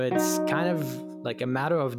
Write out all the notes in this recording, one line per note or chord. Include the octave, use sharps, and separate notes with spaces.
F#3 D#4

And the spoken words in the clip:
it's kind of like a matter of